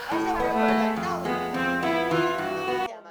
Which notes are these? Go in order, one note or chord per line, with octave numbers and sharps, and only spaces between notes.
A2
B3
A3
G#3
F2
G#3 B3
F2 C4
B3 E4
E3 F4
G2 F#4
B3